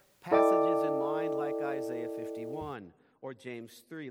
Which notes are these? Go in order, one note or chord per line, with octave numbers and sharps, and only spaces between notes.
E4 A4 D5 D#5 G5 D6